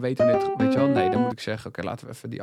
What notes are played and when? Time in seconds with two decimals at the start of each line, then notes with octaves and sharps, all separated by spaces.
0.19 D#5
0.33 G4
0.60 C4
0.77 C#4
0.96 F#4
1.15 B3